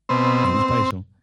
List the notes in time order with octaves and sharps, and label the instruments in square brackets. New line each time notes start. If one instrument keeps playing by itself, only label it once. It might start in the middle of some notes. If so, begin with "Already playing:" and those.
[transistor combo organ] B2 C4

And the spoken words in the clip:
me gusta eso,